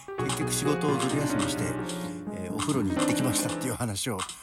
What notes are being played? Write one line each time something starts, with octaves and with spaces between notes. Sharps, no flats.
G4
B1 F#4 G#4
B1 F#4 G#4
F3 F#4 G#4
G#4
A#2 F4 G4
B1 D#4
D4
B1 C#4 D#4
B1
F3
G2
G#3
G2
G2
D#4
E3 C4 D4
G#3
E3